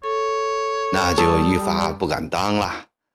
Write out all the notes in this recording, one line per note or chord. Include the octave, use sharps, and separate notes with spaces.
A4 C#5
G3 A4 D#6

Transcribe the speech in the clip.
那就愈发不敢当了，